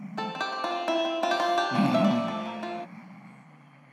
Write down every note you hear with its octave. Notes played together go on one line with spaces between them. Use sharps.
C4 A4
C4
G4
C4
F4
C4
C4 E4
C4
C4 F4
G4
C4 F4
D4 G4
F3
D4 E5
D5
A#3
F3 A4
A#3
F3 F4